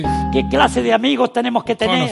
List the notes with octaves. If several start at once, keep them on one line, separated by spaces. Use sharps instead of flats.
D2 D#3 G3 C4 G#5